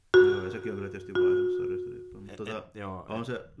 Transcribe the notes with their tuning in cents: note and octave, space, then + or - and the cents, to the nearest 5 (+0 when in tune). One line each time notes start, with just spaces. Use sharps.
F#4 -10
F#4 -35